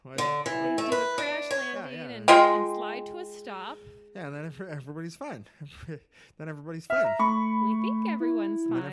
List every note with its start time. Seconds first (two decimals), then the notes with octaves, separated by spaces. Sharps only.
0.18 D3
0.46 E3
0.78 A3
0.92 B4
1.18 D4
1.51 C#5
2.28 G#3 F4 D#5 G5
6.90 E5 F6
7.05 A#5
7.19 A3 B5 C#6
8.20 E4